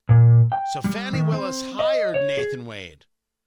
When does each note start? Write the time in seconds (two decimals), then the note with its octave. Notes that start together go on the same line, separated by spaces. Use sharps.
0.09 A#2
0.52 G5
0.84 G3
1.13 D#3
1.32 C4
1.79 D#5
2.14 C#5
2.37 G#4